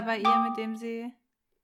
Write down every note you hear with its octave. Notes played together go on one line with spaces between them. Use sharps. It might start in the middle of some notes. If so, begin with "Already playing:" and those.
G5 D6 D#6